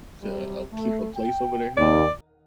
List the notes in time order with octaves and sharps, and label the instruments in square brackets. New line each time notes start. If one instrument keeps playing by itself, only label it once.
[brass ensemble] C3 F#3 G3
A3
G5
[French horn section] D#2 [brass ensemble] C3 [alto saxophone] D5